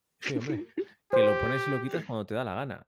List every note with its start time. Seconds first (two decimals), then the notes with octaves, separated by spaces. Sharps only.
1.13 G4 C5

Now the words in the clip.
sí, hombre, que lo pones y lo quitas cuando te da la gana.